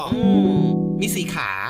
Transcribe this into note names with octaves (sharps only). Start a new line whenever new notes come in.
B3
G3
D4
F#4
E3